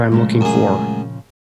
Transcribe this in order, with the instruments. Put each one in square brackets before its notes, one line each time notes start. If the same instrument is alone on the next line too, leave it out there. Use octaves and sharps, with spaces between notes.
[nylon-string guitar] A#2 C#3 F3 [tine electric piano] G#3 A3
[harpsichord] F#2 G#4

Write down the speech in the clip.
I'm looking for?